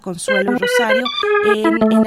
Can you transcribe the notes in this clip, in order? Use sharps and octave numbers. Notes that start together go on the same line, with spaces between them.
C5
B3
B4
C5
D6
G#4
E4
A3